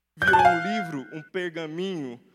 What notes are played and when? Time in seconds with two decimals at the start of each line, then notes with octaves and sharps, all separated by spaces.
0.22 G6
0.27 F#6
0.33 A5
0.39 G#5
0.45 F5